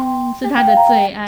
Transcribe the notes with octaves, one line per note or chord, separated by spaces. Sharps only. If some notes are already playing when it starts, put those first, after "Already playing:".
Already playing: G5 C6
G5
F5
A#5
G5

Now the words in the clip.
是他的最爱。